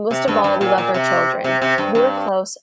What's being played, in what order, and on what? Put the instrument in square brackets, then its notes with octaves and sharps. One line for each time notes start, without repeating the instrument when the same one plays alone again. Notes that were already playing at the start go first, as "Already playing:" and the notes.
[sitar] C3
G2
G2
A#2
A#2
C3
C3
C3
G2
G2